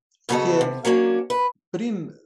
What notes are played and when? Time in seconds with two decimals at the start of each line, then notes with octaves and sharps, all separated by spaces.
0.29 F#2 C#3 B3 G#4 A4 D#5
0.61 C3
0.85 F#3 A#3 C#4 D4
1.30 B4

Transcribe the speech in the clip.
και πριν